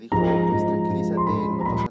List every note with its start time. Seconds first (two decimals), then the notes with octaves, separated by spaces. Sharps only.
0.12 G#2 F3 G#3 A#5
0.50 G#2 F3 G#3
0.88 G#2 F3 G#3
1.17 C6
1.27 G#2 F3 G#3 B5
1.61 A#5
1.65 A#2 G3 A#3 B5